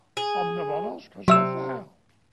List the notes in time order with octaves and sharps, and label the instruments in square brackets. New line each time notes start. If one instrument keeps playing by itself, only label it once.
[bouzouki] G#4
[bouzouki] C3 [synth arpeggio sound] F#3 E5 E6